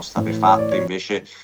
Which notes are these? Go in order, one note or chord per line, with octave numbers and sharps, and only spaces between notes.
A2 E3
C#5
D5
C#5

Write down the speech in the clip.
state fatte invece